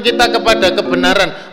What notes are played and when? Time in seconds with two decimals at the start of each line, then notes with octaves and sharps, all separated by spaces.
0.06 A3 C#4 F4 A#4 C#5
0.46 A3 C#4 F4 A#4 C#5
0.85 C4 F#4 C5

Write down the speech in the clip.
kita kepada kebenaran